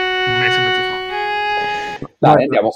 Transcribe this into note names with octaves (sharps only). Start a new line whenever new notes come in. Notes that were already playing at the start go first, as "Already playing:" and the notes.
Already playing: F#4
G#4